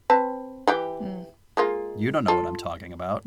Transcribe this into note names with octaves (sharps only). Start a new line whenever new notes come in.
C4 B4 A5
E3 G4 G5
G#3 A#3 F4
F4 A4